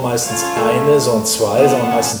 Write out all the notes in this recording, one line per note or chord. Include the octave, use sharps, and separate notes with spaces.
C#4 F4 A4 C#5 F5
A3
B3 F4 B4 F#5 A5
C#4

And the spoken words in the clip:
meistens eine, sondern zwei, sondern meistens